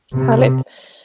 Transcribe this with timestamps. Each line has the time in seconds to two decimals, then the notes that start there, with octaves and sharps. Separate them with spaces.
0.14 C3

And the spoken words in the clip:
Härligt.